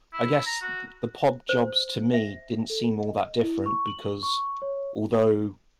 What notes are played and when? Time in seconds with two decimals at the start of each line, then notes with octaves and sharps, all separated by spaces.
0.13 E4
0.46 A#5
0.62 F#4
1.49 C5
2.14 E5
2.70 A4
3.00 D#5
3.42 E4
3.66 C#6
3.87 F#7
4.23 C#6
4.62 C#5